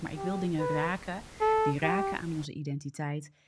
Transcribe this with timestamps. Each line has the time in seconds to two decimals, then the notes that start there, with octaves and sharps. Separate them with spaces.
0.17 G4
0.59 B4
1.41 A4
1.83 G4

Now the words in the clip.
Maar ik wil dingen raken, die raken aan onze identiteit